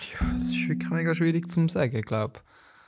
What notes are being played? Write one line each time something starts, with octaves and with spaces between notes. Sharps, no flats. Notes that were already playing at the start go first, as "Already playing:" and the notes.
F3 B3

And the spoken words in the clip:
Das ist wirklich mega schwierig zu sagen, ich glaube.